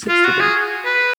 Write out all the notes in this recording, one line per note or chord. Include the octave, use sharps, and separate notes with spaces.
F4
F#4
G#4
B4